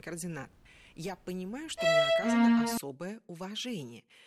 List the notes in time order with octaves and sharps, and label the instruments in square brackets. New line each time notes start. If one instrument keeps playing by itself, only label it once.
[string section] E5
A#3